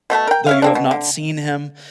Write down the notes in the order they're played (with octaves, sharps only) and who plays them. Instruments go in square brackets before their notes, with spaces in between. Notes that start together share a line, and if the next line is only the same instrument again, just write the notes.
[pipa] B2 A3 E5 A5
A#4 G5
C#5 E5 F5
A#3 C4 D4
B2
D3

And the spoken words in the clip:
Though you have not seen him,